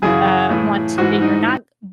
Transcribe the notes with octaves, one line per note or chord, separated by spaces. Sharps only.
F#2 C#3 E3 G#4
A2 E3
G#2 E3 F#4
D#4